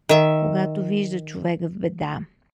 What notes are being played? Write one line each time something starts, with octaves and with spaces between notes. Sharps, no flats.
D#3 E5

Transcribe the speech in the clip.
когато вижда човека в беда.